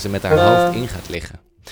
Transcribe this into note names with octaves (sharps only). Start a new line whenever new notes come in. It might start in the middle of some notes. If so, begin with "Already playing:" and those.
D#3
F3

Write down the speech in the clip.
ze met haar hoofd in gaat liggen.